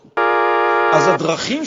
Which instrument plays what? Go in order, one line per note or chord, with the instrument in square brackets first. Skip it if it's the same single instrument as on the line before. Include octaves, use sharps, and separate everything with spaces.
[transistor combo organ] F4 G#4 A#4 D5